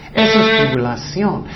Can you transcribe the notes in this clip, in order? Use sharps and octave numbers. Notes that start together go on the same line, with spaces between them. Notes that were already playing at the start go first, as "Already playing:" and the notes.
A3